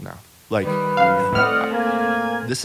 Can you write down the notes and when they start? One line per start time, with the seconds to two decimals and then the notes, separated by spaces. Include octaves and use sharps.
0.63 D#3 G3 B4
0.97 F#2 F5
1.33 A2 A3 C4 D5 D#5 F#5 F6
1.71 A#3 G#5